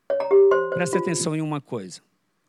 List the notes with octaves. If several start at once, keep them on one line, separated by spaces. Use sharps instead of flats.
C#5
A#5
G4
C5 C6
C5
F4